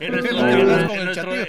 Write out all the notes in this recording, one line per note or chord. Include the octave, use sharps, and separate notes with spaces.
B3
B2 A3
G3
E3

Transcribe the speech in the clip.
En nuestro, es lo que en- hablas en con el nuestro- chatillo.